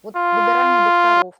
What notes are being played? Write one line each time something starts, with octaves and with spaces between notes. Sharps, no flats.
F4